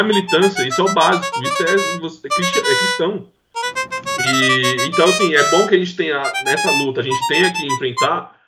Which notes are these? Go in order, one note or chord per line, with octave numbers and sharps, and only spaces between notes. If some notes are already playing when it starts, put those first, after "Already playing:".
A#5
A5
G#5
F#5
E5
E5
D#5
D5
C#5
A#4
C#5
D5
C#5
C#5
C#5
D5
C#5
C#5
B4
A#4
B4
C5
C5
C#5
F#5
F5
E5
D#5
D5
C#5
C#5
D5
D#5
D5
E5
F5
G5
G#5
G#5
A5
B5
A#5
A5
G#5
A5
B5
C6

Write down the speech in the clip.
é militância, isso é o básico, isso é, é, é cristão. E então assim, é bom que a gente tenha nessa luta, a gente tenha que enfrentar.